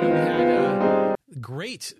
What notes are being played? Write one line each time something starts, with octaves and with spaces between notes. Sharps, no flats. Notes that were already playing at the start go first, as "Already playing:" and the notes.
Already playing: D#3 G#3 B3 C4 F4
D#3
B3 F4
G3
C4 D#4 G#4